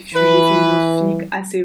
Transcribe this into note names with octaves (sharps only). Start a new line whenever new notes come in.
E3 B4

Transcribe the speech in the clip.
sujets philosophiques assez